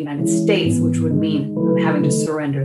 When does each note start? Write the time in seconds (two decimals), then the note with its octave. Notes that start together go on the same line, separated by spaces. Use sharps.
0.19 E3 G#3 C#4 E4
0.65 G#2 E3 B3
1.11 D#3 G#3 D#4
1.56 C#3 F#3 A3 E4 B4
2.03 D#3 A3 D#4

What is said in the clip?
United States, which would mean um, having to surrender